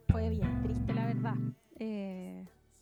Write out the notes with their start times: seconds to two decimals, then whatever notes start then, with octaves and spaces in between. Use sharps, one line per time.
0.09 E2
0.42 D1 C2 A2 B3
0.88 B2 D3 G3 A3